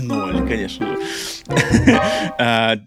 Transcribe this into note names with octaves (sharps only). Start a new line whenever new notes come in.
C#4 D#6
C2 F#3 A#3 C4
E4 G4
D2 C#3 F4 A#4 B4 B5
G1 D#2 G#2 B2
C5 D5 D#5 G5 A#5 C#6